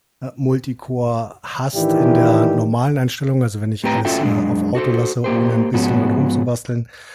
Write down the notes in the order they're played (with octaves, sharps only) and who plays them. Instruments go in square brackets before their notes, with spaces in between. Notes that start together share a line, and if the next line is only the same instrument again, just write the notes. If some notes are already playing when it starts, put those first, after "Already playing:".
[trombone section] A2 D#3 E3 D4 E4 G4
[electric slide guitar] A2 C4 G4 B4 G5 A#5
C#4 F4 F#4 A4 E5 G5
F#2 G#3 D4
F#4 A4 C5
A#3 G4 C5
G#2 F3 B3 C#4 F#4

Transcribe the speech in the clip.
Multicore hasst in der normalen Einstellung, also wenn ich alles äh, auf Auto lasse, ohne ein bisschen dran rumzubasteln,